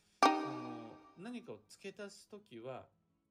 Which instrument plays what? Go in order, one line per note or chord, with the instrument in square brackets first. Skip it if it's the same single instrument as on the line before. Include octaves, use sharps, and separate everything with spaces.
[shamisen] D#4 G4